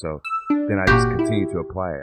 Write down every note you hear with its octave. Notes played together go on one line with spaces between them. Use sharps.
E6
D4
G1 A#2 F#4 G4
E4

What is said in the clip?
So then I just continued to apply it.